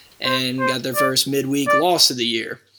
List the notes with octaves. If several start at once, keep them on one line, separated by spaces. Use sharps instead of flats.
C5
C5
D5
D5